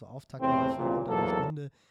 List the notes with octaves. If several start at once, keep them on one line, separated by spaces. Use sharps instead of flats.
E2 A2 C3 A3 C4
C#2 G2 A#2 E3 F#3 C4
E2 G#2 F#3 A#3 A4